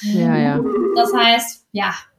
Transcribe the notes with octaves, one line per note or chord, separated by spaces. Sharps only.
G#3
A#3
A#3
C4
A#4
G#4
G4
F4
G4
G#4
G4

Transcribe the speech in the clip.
Ja, ja. Das heißt, ja,